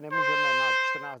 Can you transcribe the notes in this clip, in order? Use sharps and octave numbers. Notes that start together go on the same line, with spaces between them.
C5